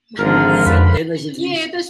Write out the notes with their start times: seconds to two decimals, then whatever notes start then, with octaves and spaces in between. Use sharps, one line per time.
0.19 G#1 D3 F3 A#4
0.66 F2 B4